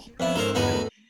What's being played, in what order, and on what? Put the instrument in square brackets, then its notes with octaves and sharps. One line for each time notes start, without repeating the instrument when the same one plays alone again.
[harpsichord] F2 E4 [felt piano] B3 B4
[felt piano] G#2 [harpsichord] A4 A#4 C5
[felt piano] G1 E2 [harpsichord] B3 D#4 F#4
[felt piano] A3